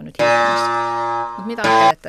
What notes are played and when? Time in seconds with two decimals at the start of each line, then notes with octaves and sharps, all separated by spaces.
0.19 A#2
1.64 A2